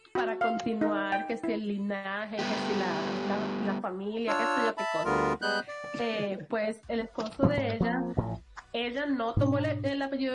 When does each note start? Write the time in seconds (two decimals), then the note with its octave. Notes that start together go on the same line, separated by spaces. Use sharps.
0.15 F#4
0.41 F5
0.81 D#4
1.12 G5
1.44 E4
2.39 G3 A3 B3 G4
4.28 D4 F4 C#5 E6
4.77 E5 A5 B5
5.05 D2 D3 G3 B3 F4 A#4
5.42 G3 G#3 B3 F#6 G6
5.68 D5
7.43 A#2 E3 G3 C4
7.57 G#2
7.80 F3 A#3 C4
8.17 A1 A2 F3
9.37 G#2 B2 D4